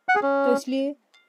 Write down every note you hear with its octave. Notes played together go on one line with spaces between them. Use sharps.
F#5
G#4
C#4